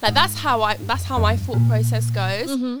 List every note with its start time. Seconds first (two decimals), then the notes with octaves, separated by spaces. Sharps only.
0.08 G#2
0.81 G2
0.93 F2
1.05 G2
1.17 F2
1.30 G2
1.54 A#2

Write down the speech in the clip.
Like that's how I. That's how my thought process goes. Mm-hmm.